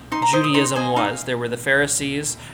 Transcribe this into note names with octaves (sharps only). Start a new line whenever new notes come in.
D#4 C6
A#5
C5 D#5 C6
D#6
D#4 C6
C5 D#5 G#5
D#4 F5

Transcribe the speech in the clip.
Judaism was. There were the Pharisees,